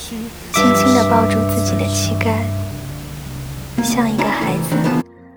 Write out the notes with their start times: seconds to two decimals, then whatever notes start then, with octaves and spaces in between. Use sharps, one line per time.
0.54 G2 E5 D6
3.78 A#3
3.90 C#2
4.18 C#4 E4 D5 A#5
4.41 C3 E3 A3
4.71 D#3 E3 C4 D4
4.84 C#3 E3 F3 B3 F#4 A5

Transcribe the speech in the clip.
轻轻地抱住自己的膝盖，像一个孩子。